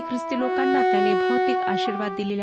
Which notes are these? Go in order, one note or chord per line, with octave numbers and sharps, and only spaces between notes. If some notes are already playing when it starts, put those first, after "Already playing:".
Already playing: E4
F#4
F#4
G4